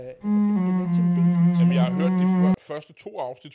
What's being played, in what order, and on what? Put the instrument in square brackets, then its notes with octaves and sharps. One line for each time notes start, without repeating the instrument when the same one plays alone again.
[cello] G#3
F#3
F3
F#3